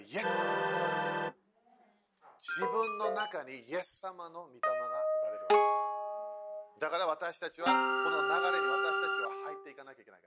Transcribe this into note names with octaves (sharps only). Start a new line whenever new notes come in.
D#3 F3 G3 B4 A5 G6
F6 G6
A#4 B4 F#5 B5 C#6
D6 D#7
A4 C5 E5 F5
G#5 F#7
D#5
G#4 C#6
C4 G4 C5 A#5 F6